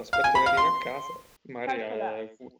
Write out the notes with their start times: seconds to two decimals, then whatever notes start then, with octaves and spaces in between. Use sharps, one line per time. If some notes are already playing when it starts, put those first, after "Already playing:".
0.13 F5
0.24 G#5
0.35 B5
0.46 F5
0.57 C6